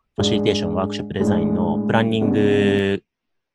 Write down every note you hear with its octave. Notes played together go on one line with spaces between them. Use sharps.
G#2 G#3 D4
A2 G#3 D4
C#3 G#3 B3 D4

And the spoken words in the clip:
ファシリテーション、ワークショップデザインのプランニング、